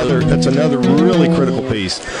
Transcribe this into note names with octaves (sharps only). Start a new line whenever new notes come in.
E3
D#3 B3
E3
B3
F#3 A#3
F#3
E3 F3
C3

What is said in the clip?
another that's another really critical piece.